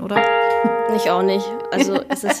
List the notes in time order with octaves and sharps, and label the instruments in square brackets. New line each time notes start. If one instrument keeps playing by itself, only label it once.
[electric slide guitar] G#4 A#4 F5